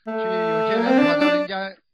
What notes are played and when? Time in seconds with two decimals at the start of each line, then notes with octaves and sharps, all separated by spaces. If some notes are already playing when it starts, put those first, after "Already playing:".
0.07 A3
0.75 A#3
0.87 C4
0.99 D4
1.21 D4